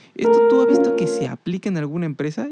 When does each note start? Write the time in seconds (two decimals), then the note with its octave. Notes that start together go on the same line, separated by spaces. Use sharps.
0.24 A3 A#4
0.69 C#4 F4